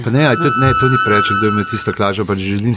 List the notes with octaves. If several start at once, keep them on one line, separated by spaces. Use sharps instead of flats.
E6 F#6